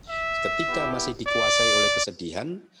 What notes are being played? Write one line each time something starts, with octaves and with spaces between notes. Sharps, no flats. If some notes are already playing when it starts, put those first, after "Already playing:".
E5
B3 E4 G4
D5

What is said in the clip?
ketika masih dikuasai oleh kesedihan